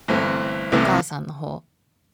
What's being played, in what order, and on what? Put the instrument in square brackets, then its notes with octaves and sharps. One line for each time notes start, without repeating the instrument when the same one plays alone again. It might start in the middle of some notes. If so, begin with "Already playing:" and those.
[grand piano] G1 G2 E3 A3 C4
C2 C3 E3 A3